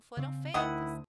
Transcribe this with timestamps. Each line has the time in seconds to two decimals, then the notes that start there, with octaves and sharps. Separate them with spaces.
0.17 C#3 C4
0.54 D2 D#3 E4 F#5 D#6